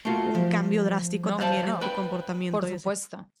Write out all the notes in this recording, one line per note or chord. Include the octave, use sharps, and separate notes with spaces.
A3 A#3 F4 F#4
F3
C5 D5 F5 A5
B4 G5 B5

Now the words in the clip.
un cambio drástico No, también claro. en tu comportamiento? Por supuesto.